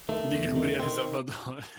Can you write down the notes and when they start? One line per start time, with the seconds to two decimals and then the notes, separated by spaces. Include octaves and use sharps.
0.09 D#3 A3
0.33 E2
0.56 D#3
0.80 D#3 C4